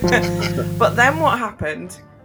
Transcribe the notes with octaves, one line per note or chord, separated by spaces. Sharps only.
G#1 F3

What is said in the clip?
but then what happened